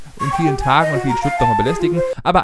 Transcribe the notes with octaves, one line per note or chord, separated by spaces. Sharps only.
C#6
G5
G4
G#5
D#5
F#4
A#5
F5
A5
G#4
F4
C5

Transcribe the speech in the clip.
in vielen Tagen und vielen Stunden doch mal belästigen, aber